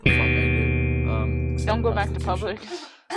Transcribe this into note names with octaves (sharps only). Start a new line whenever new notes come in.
D#2 B2